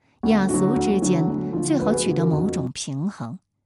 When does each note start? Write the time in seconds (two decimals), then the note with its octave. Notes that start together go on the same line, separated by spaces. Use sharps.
0.23 D2
0.49 D3 F#3 F#4
0.63 F#4
0.76 D2
1.02 D3 F#3
1.27 D2
1.53 D3 F3
1.80 D2 B4
1.87 F#4
1.93 G#4
2.05 D3 F3 F#4
2.19 A#4
2.32 F2 F#4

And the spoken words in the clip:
雅俗之间最好取得某种平衡。